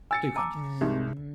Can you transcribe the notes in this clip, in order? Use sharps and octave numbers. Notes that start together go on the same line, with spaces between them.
G#5 E6 A6 C#7
A5 A#5 D6
C2 G#2 D#4 G4